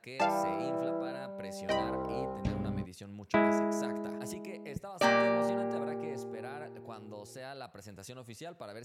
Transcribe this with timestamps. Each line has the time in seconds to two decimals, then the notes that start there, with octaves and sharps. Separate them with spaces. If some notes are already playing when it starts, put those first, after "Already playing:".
0.20 E3 G3 E4 F5 A5
1.69 C2 C4 D#5 G5 B5
2.45 B1 G2 G#3
3.34 G#3 E4
5.01 A#2 A#3 G4 D5